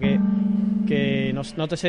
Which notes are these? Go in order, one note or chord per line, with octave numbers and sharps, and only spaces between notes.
G3 A3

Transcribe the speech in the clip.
que, que no, no te sé